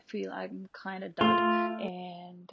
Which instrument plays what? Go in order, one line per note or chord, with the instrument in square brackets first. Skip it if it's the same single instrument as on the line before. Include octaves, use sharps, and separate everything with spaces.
[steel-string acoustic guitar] A3 [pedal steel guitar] F4 C6